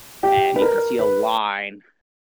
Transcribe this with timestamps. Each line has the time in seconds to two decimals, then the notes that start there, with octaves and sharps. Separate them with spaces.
0.23 G4
0.56 B4
0.62 A#4
0.99 B4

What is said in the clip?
and you can see a line